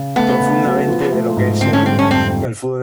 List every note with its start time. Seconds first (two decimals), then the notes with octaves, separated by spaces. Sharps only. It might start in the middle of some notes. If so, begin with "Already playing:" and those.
Already playing: C#3
0.16 A3 B3
0.40 C#3
0.65 F#3
0.88 F3
1.12 A3
1.37 G#2
1.61 D3 C4
1.73 C#4
1.85 G3 C4
1.99 C#4
2.09 F2 C4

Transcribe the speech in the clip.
profundamente de lo que es el, fútbol